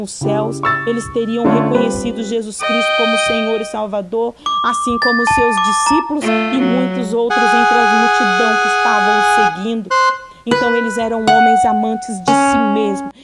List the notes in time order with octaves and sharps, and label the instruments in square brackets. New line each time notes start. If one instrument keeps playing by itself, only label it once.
[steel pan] C#3 E4 G4
[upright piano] C#6 E6 A6
[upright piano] D3 A3 C#4 [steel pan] D4 F4 C#5
[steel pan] G3 C4 G4 [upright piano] B4
[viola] D#5 G5
[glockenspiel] D6
A6
A5
D6
A#5
[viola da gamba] A3 F4
F#3
[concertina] G#4 F#5 G#5
C5 C6 F#6
[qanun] B4
F#5
C#4